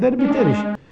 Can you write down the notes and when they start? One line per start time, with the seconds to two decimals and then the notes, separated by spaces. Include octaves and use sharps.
0.19 C#4
0.24 D4
0.30 G#3